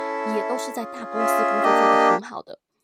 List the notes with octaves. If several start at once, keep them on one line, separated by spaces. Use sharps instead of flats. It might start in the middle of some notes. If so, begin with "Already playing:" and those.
Already playing: C#4 E4 A4 E5
C#4 F4 G#4
E5
A#3 D4 G4 D#5